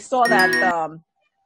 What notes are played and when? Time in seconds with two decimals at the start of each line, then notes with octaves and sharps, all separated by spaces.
0.25 E3 B3 F#4 A#6
0.39 G#6
0.53 A#6